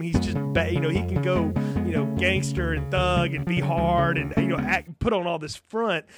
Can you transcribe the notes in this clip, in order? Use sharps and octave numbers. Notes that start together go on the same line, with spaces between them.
F2 G#3 B3
C#3
F2
C#3
F2
C#3
F2 G#3 B3
C#3 G#3 B3
F2 G#3 B3
C#3 A3 C#4
F2
C#3
D2
C#3
D2
C#3 F3 G#3
D2
F3
C#3
D3 F#3
D2 F3 G#3
C#3
D2
C#3 A3 C#4
D2 G#3 B3